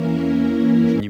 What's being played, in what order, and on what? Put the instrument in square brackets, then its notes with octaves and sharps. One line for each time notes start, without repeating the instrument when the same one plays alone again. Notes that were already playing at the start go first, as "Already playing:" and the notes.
Already playing: [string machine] E3 A#3 C#4 E4 A#4